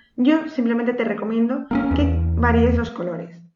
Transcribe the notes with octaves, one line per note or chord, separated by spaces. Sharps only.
A#3 C4 C#4
E2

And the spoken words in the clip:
yo simplemente te recomiendo que varíes los colores.